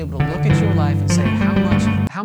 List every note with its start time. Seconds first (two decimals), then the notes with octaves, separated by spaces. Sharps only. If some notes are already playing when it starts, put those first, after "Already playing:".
Already playing: E2
0.20 D3
0.49 G2 D3 E3
1.10 F3
1.25 A3
1.41 G3
1.56 G3
1.71 G2 D3 A3
1.86 A3